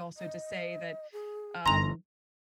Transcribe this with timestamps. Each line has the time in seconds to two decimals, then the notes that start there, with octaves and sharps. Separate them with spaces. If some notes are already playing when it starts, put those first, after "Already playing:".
0.17 D#5
1.13 G#4
1.66 G1 D#4 A#5 C6 F7